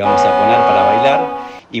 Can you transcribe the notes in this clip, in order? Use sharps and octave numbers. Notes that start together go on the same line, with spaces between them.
B3 C#4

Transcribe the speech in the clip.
vamos a poner para bailar. Y